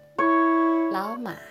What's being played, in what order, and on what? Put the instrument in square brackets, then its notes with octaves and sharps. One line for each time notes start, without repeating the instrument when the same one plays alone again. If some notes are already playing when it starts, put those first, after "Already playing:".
[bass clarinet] E4 [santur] C#5